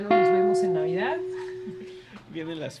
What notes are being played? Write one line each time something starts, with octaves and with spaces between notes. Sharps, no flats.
F#4 F5